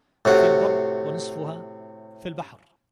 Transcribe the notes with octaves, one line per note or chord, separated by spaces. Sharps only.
A2 C3 F#4